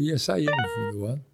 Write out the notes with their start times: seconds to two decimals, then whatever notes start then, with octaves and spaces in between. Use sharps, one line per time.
0.48 D5
0.53 A#5
0.59 F#5
0.64 A#4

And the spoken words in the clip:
ia sair no fim do ano